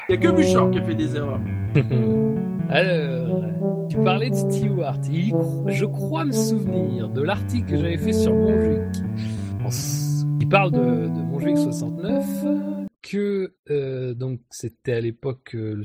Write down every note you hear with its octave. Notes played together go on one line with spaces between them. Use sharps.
A2
F#3
G2
B2
A2
B2
A2
F#2
G2
A2
B2 A3
B2
C#3
F#3
E3
F#3
G3
C#3 A3
G3
C#3
E3
G3
G3
A3
A2 F#3
G2
F#2
D3
F#2
F#2 A3
F#2
E2
F#2
A2
G2
B2
C#3
D3
E3 B3
D4
G3 C#4
D4